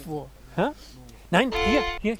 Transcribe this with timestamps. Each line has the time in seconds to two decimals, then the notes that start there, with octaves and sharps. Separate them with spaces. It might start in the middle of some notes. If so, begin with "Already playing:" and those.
1.51 F4 A4 F#5